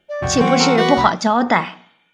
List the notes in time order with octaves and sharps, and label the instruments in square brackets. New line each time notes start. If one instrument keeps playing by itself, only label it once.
[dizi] D5
[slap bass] C2 F2 B2 [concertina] F#4 G5 C#6
[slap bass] E3 G3 B3 [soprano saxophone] C4 [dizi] F#5
[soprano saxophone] C4 [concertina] F#4 A4 A#4
[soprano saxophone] F#4 [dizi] B4 [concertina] D6
[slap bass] C2 F#3 A#3 [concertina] F#5 A#5 F#6 [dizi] B5